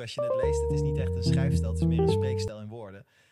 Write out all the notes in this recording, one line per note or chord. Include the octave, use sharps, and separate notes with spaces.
D5
C5
D2 A#4
D3
F2
C3 E3
E2
E3
G4
G2 A4